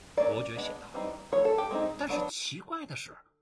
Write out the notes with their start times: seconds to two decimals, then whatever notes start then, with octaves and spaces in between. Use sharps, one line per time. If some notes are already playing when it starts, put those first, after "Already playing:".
0.17 F#3 A#3 C#4 D5
0.56 G#3 B3 D4
0.94 E3 G3 C4 D#4
1.32 F3 A3 C#5
1.45 A4
1.58 G4
1.71 G#3 C4 D#4
2.09 F#3 B3 D4